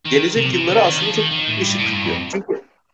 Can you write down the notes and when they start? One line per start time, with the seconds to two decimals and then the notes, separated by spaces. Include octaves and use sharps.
0.05 D#3
0.37 C3
0.53 C3
0.68 D3
0.84 D#3
1.00 F3
1.16 D#3
1.31 D#3
1.47 A2
1.63 G2
1.79 A2
1.94 G2
2.05 F2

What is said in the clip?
Gelecek yılları aslında çok ışık tutuyor. Çünkü